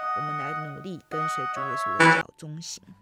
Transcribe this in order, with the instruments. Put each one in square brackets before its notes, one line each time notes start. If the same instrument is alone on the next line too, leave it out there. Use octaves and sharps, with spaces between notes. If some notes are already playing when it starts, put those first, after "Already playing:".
Already playing: [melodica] D#5 F#5
D#5 F#5
C#5 E5
[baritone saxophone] E3